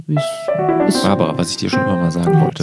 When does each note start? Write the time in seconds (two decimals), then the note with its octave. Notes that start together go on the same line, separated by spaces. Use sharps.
0.17 E5
0.48 D5
0.59 F#4
0.69 E4
0.80 D4
0.95 C4
1.73 C4
2.26 G4
2.34 F#4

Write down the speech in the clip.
wie es ist. Barbara, was ich dir schon immer mal sagen ja, wollte.